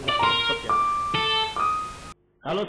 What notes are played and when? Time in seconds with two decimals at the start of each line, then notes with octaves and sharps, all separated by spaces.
0.09 D5
0.19 A#5
0.23 A#4 C6
0.69 D6
1.14 A4
1.56 D6
1.60 D#6